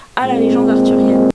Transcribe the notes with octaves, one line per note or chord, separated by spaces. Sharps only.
A#2 G#3 C4